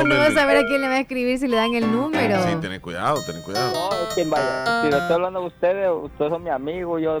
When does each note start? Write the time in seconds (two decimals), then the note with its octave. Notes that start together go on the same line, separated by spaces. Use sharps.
0.05 F6 C#7 D7
0.48 A#4 E5
1.50 C6
1.81 B2 D4 C#6
2.13 A2 G3 C4 D4 D#4 B4 F5
2.34 E3 D4
3.16 D#5
3.55 F#4
3.74 D#4
3.91 A3
4.10 D#5
4.36 C3
4.66 A#3
4.92 F3